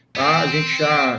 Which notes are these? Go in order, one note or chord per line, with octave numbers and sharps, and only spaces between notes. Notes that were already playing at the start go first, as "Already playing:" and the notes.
B3
C4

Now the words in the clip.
tá? A gente já